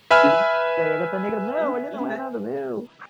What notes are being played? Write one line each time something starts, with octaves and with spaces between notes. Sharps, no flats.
B4 E5 G#5 B5 F6